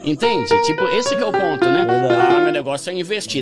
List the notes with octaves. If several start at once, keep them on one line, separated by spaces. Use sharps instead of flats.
A#4
A#4
B4
C#5
G4
F4
F#4
F4
F#4
F4